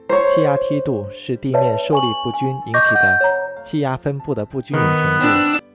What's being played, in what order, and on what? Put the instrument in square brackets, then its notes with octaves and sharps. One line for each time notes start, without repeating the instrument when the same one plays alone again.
[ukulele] C5 C#5
[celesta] B4 C#5 D5 E5 A5
G#5 C#6 F#7
G#5
D#5 C#6 D6 G6 A#6
F#5 G6
C#5 A#5
[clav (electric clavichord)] D#3 [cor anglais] B3
[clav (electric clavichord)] C4 [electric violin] D4 E6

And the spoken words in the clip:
气压梯度是地面受力不均引起的气压分布的不均匀程度，